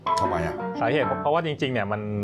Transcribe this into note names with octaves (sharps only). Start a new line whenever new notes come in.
A4 E5 B5
G3 A3 D4 F4 F#4
F#3 A#4 F5
D4
F#2 D3 A3 A4